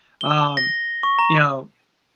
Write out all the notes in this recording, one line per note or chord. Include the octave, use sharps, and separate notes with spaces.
G7
A#6
C#6
A#5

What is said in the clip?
Um, you know,